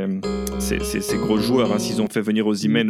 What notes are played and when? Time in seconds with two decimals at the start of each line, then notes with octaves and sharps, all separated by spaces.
0.23 C2 G#4
0.52 C2
0.80 G#3
1.09 A#1 G#4
1.37 A#1
1.65 F#3